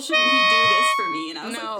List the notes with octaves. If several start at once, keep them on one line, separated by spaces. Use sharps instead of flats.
D#5 C#6